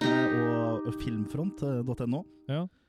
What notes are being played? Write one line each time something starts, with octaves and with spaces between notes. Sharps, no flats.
D#4 G4 A#5